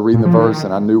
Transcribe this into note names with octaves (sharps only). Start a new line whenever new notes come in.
A#2
F3
D#3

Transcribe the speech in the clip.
reading the verse and I knew